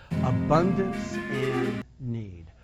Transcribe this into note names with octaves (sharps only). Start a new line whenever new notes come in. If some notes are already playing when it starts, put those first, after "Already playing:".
F2 C3 G3 G#3
A#3
G#3
F4
G#4
G4
C4
G#3